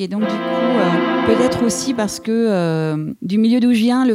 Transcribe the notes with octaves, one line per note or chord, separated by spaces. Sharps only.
F3 A#3 C4 E4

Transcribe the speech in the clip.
Et donc, du coup, euh, peut-être aussi parce que du milieu d'où je viens, le